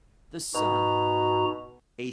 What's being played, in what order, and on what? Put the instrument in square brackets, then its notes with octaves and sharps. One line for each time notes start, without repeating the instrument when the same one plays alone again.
[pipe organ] G#2 F#4 A#5 [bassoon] B2